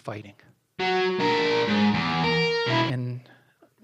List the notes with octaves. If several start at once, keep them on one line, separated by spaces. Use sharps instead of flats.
F#3
D4 A#4
G#2
E2
A#4
B2 E4